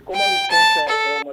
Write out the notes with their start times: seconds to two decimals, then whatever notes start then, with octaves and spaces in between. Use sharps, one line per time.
0.15 G5
0.51 A5
0.89 A4